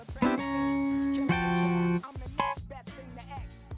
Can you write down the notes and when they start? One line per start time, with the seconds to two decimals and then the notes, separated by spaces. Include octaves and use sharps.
0.22 B3 C4 D4 E4 G4
0.38 C#4 C#5 A#5
1.29 F3 F#4 G5 A5
2.40 C#5 G#5 A5 B5 C6